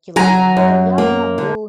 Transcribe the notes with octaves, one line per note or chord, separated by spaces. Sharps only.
F#3 G#5 A#5
F#2
A#3
D3